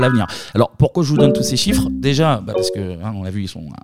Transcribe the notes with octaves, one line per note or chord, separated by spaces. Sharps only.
B5 D#6 E6 F#6 G#6
G3 A3 F#4 A4 D5
C2 G3 C4
F#4 A#4 C#5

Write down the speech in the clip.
l'avenir. Alors pourquoi je vous donne tous ces chiffres? Déjà, bah, parce que hein, on l'a vu, ils sont